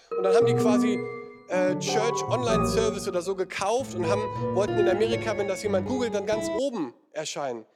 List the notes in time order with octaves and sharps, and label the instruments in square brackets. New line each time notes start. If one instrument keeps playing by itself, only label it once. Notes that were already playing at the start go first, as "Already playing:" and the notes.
[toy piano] A#4
[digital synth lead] B2 [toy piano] G#4 F#5
[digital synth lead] B3 [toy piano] G#4
[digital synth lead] C7
[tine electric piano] F#3 D4
D3
G4 G#4 C5 F#5
B5 C#6
A#2
A1 F#3 A#3 G4 C#5 D#6
[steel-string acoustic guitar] A2
B4
A#2
F4
A2
C#5
G2
G#4
E4